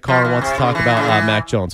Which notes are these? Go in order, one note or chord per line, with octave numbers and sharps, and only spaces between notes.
F3
E3
C3
C#3
E3
C#3
E3